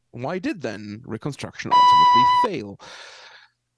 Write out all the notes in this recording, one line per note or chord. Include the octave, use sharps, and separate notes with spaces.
B5